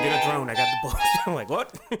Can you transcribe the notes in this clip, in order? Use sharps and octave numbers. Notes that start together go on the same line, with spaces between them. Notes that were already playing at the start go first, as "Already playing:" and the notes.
Already playing: B3 D#4 G#4
G5 A5
G5 A5
G#5 A#5